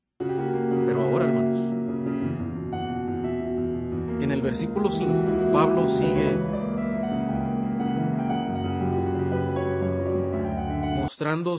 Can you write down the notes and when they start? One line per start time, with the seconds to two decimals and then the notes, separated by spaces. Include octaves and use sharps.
0.20 C#3 F#4
0.29 G4
0.37 A#3 F#4
0.54 A#3
0.71 C#3 F#4
0.88 C#3
0.96 E5
1.04 A#3
1.21 A#3 E5
1.38 A#3
1.55 F#3
1.72 F#3
1.88 C#3
2.06 C#3
2.22 E2
2.39 E2
2.56 B2
2.72 E2 F#5
2.90 B2
3.07 E2
3.23 B2 E5
3.40 B2
3.57 E2
3.74 B2
3.92 E2
4.08 A#3
4.25 A#3
4.42 C#2
4.59 C#2
4.76 A#3 G4
4.92 E3
5.01 F#4
5.09 E3
5.26 C#2 E4
5.39 F#4
5.43 A#3
5.51 E4
5.60 A#3
5.76 C#3 G4
5.94 C#2
6.03 B4
6.11 C#2 C#5
6.27 E3 B4
6.44 C#2
6.53 D5
6.61 A#3
6.77 A#3 E5
6.95 A#3
7.03 F#5
7.11 C#3
7.29 C#2 G5
7.45 A#3
7.63 A#3
7.79 C#3 F#5
7.96 E3
8.13 A#3
8.19 G5
8.29 C#3 F#5
8.46 F#2
8.55 F#5
8.64 C#3
8.80 F#2 G4
8.93 F#4
8.98 C#3
9.06 F#4
9.14 C#3 G4
9.31 F#2 B4
9.48 F#2
9.56 C#5
9.65 F#2
9.82 F#2 C#5
9.99 F#3
10.06 D5
10.15 F#2
10.32 D2 E5
10.45 G5
10.49 D2
10.58 F#5
10.67 D3 E5
10.83 D3 F#5